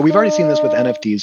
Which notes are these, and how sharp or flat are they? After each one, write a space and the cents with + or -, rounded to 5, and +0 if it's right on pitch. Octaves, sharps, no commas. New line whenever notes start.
D#4 -40